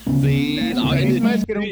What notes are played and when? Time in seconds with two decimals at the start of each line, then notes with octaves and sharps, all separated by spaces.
0.07 D2 C#3 B3 C#4
0.61 A#3
0.73 B3
0.84 D2 C#3 A#3 C4
1.03 A3 B3
1.23 G3 A3